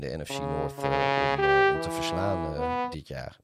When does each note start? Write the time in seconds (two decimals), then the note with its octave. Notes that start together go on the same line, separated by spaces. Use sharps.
0.30 C#3
0.78 C#3
1.38 G4
1.76 E3
2.58 B3